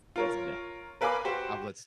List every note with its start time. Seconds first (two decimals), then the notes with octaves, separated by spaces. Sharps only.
0.16 F4 A#4 C#5
1.01 A#4 B4 F5 G#5 B5 D6
1.25 F#4 G4 C5